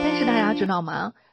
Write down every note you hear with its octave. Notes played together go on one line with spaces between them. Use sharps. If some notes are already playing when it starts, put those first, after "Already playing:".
Already playing: F3 D4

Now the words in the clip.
但是大家知道吗？